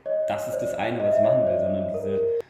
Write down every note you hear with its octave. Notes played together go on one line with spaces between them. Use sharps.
C#5 D#5
C5 D5
D#5
E5
C#5 D#5
C5 D5
A#4